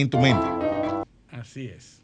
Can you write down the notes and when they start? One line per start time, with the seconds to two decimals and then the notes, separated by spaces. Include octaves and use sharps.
0.13 F2 F4
0.29 E4
0.44 E4
0.60 G2 D#4
0.72 D#4
0.83 E4